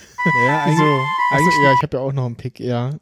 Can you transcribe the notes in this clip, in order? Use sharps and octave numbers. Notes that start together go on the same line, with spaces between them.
B5
A5
C6
C6
B5